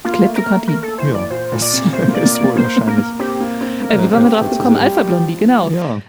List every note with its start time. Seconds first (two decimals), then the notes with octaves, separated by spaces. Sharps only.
0.05 A#3 F4
0.25 A3
0.36 A#4
0.47 A3
0.68 A#4
0.83 A4
0.98 E3 C5
1.15 D5
1.30 A#2 C5
1.52 A#2
1.62 D5
1.73 C3
1.93 A3 C5
2.08 A#3
2.15 D5
2.25 A#3
2.35 D5
2.41 A#3
2.56 A#3 C5
2.87 A#3 A#4
3.19 C4 G4
3.40 A#3
3.61 C4
3.82 A#3 A#4
4.04 C4
4.13 G4
4.24 C4
4.45 A3
4.76 G3
5.08 F3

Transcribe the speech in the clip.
Kleptokratie. Ja, das ist wohl wahrscheinlich. Äh, wie äh, waren wir drauf gekommen? Alpha Blondie, genau. Ja.